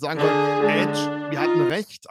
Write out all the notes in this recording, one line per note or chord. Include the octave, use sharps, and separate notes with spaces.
D3 G#4
D3 G#3
D4
D#4 F4